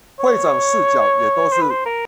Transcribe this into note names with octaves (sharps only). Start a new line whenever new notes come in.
C#5
C5
B4
C5
A#4